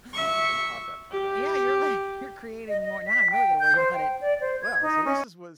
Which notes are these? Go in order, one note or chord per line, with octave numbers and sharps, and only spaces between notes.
E5 C#6
G4
D#5
D#5
B6
G5
G6
C5
G5
D5
C5
G#6
D#4
C#4